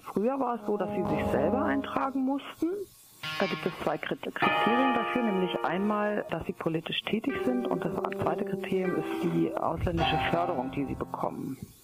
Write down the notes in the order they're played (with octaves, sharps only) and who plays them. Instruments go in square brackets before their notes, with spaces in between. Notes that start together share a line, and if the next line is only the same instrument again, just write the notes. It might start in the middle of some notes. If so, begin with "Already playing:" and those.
[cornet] G#3
[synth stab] C2 F#2
[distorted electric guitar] D#3
[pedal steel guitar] F4 G#4 A#4 D5 D#5
[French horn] G3 [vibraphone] F#4 [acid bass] G4
[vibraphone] E4 [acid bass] G4
[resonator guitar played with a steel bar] F2 C3 F#4 E5 G5